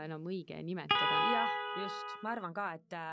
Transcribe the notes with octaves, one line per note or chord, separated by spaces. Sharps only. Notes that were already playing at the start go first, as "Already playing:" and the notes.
G#4 B4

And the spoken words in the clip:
enam õige nimetada. jah, just, ma arvan ka, et,